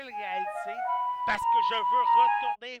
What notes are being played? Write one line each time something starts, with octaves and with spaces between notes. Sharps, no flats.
G#5
D#5
F5
F5
F#5
B5
A#5
B5
B5
A#5
G#5